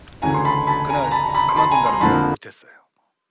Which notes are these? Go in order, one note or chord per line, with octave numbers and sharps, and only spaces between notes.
D2 C#3 E3 G#5 A#5
C6
A5 B5
A5 B5
G#5 A#5
A#5
A5 B5
A#5
A5 B5
C6
A5 B5
G#5 A#5
A#5 C6
F2 D3 F3 A#3 A5 B5